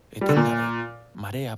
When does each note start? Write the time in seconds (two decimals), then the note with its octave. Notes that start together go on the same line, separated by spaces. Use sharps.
0.21 G3
0.29 D3
0.36 A#2